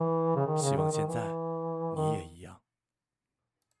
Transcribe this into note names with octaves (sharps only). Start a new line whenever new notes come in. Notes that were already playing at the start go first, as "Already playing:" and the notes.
Already playing: E3
C#3
D#3
C#3
D#3
D#3
E3
D#3